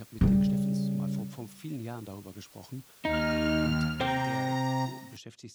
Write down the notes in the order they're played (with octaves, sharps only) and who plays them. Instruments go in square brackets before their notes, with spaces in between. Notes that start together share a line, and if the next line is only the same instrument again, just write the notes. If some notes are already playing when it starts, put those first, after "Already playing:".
[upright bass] C#3 G3
[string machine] D#2 F6 [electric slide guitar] D#4
[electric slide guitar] C3 C5 G5 [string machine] A#5